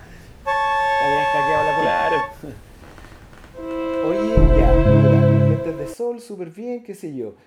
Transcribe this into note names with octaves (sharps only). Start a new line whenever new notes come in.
C#5 A5
E4 C5
E1 A1 D3
G#2 C#3